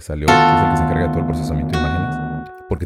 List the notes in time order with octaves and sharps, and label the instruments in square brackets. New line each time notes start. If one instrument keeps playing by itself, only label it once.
[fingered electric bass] D2 D#3 B3 [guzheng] F4 F#4 A4
[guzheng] F#4